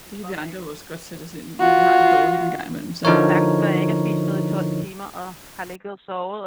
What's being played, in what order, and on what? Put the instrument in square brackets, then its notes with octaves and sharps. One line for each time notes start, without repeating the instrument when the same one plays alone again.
[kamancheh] F4 F#4
[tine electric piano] D3 F3 D#4 E4 A#4 C#5